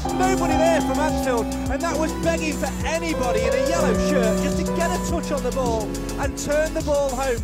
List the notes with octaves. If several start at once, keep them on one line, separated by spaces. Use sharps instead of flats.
C3 F3 G5
G#5
G5
C#5
A2 F#3 B4
B4
B4
C5
C#5
B2 F#3 D5
B4
C#3 F3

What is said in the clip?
Nobody there for Mansfield, and that was begging for anybody in a yellow shirt just to get a touch on the ball and turn the ball home.